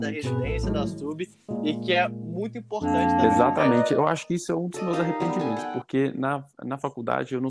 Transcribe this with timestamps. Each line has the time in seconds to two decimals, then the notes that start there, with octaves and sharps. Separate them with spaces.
0.23 G#2 B2 C4 G#4 B4
0.44 A#1 A2 A4
0.63 A2 D#3 F#3 G#3
1.49 A#2 G#3
2.81 F2 A#3 C4 D4
3.59 A#4 B4 D5 D#5 A#5
4.74 A4 D5 D#5
4.93 D#4 G4 A#4 F5
5.20 G3 B3
5.39 A4 G#5
5.57 F#5 G5